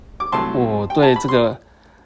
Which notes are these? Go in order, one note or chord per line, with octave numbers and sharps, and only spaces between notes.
D6
C2 C3 F#3 A3 C4 A5 C6
G5
A5
B5
C6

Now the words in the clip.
我对这个